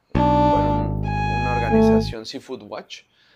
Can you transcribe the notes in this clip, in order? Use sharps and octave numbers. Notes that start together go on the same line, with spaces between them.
B1 D4
G#1
G#5
A3